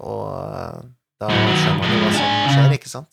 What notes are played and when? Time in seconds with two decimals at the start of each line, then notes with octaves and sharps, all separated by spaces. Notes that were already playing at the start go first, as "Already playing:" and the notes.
1.30 A2 F#3
1.46 D#3 F#3
1.82 F3 G#3
2.14 D4 G#5
2.45 C#3